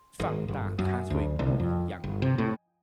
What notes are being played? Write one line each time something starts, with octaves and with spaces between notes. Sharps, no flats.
G#1
G1
F#2
D2
C2
F2
G1
C3
A2